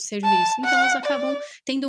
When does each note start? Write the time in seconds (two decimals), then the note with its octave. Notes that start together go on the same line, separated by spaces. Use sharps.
0.25 A5
0.65 F#5
1.05 D5